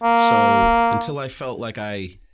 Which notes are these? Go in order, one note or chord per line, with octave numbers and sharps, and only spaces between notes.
A#3